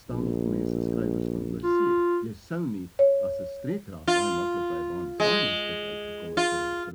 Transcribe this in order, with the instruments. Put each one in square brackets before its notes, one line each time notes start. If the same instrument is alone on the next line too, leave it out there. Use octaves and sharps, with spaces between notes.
[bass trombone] A#1
[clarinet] F4
[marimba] C#5
[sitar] F4
G#3
F4